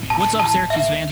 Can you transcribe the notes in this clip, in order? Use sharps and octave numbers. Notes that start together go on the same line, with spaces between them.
A5
A5
E5